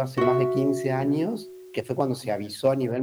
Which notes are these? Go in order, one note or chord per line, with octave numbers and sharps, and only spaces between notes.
F#4 E5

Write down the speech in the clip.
hace más de 15 años, que fue cuando se avisó a nivel